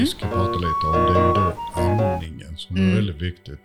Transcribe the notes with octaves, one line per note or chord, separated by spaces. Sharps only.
G#2
A#2 C#6
C#6
A#2 D#3
A#2 D#3
D#3 G#3
A#5
A#2 D#3 A#5
G#5
C#3 F#3 G#5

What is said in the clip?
vi ska prata lite om det är ju då andningen som är väldigt viktigt.